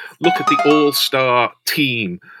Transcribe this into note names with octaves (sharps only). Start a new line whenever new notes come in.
F#5
C#6
D#6
F5
C#6